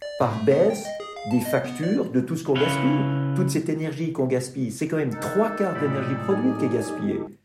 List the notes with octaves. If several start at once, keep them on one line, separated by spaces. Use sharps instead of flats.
D5
A2
A3
B3
G5
D#5
G#4
F5
A5
D#5
B3
D5
C#3 E4 B4 C#5 F5
D#3 D4 D#4 A4
A2 F3 F#3 G#3 G#4 D5 G5 B5
D#4 G4 A4 G#5